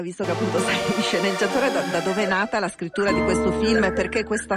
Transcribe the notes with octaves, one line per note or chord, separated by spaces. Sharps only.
A2 F#3 A3 G4
F#4 A#4 D5 F5 D6 D7
F#3 C#4 G5 G#6
E5 G5
D2 A#3 D#4 A4 C6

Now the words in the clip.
visto che appunto sei sceneggiatore, da, da dove è nata la scrittura di questo film e perché questa